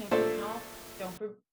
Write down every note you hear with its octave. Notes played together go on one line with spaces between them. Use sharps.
A#2 A3 D4 A4 C5